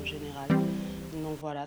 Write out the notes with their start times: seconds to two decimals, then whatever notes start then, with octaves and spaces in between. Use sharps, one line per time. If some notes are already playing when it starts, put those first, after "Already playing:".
Already playing: E2 G3
0.50 E3 G3 C4